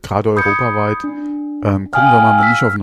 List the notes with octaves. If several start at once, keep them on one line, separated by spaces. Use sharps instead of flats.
B5 D#6 G6 G#6 C#7
D4
F5 G5 G#5 D#6 F6
E6 F6 B6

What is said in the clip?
gerade europaweit, ähm, gucken wir mal nicht auf den